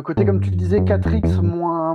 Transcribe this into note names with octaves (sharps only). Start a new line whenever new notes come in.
A2
G2
F#2
F#2
E2
E2
F#2
G2